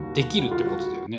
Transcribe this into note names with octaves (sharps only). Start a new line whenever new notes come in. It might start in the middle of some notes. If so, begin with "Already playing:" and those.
Already playing: D#2 G3 F#4
G3 F#4
F4
F#4
G3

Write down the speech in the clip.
できるってことだよね。